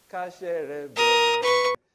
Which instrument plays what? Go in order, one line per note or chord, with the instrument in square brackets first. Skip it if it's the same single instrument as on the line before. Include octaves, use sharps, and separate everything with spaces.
[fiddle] A#4 D#6
B4 C#6